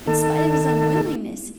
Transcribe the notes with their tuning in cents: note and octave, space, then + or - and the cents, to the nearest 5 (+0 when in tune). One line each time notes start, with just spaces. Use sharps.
D#3 +0 A4 +25